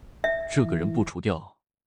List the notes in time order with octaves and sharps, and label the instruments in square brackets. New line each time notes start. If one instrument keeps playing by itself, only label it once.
[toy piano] E5
[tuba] E3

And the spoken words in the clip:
：“这个人不除掉，